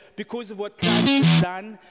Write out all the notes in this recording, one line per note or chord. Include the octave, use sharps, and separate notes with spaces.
A#2 F3
C#4
E2